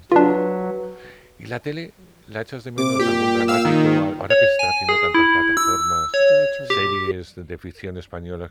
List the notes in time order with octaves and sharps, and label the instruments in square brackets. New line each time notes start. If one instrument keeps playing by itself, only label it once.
[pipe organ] F#3 [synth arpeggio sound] D4 F4 [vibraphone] B4
[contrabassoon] C3 [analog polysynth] D6
[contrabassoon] A#2 [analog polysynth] G4
[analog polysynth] F5 E6
D#3
[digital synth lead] C#5
G#5
G#4
E4
E6
C#5
G4